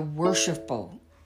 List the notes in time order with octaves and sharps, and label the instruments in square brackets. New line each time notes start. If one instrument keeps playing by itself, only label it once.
[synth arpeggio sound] E4 A4 C#5 E5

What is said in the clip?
worshipful,